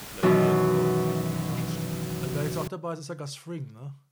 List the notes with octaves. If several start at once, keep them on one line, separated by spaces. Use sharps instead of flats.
F#2 B2 D#3 E3